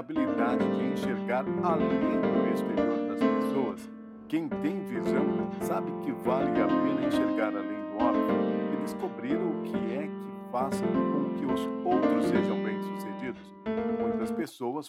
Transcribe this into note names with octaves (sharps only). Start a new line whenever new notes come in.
C4 D#4
A#3 D4
A3 C4
A3 C4
G3 A#3
G3
F3
G3
F3 A3
A3 C4
A3 C4
C4 D#4
A3 C4
G3 A#3
A3 C4
A#3 D4
A3 C4
G3
F3 A3
F3 A3
G3
F3
G3
F3 A3
F3 A3
D4 F4
C4 D#4
C4 D#4
D4
C4 D#4
C4 D#4
A3 C4
G3 A#3
F3 A3
G3
G3
G3
F3 A3
A3 C4
A3 C4
C4 D#4
A#3 D4
F3
G3
A3
A#3
A3
A#3
A3
A#3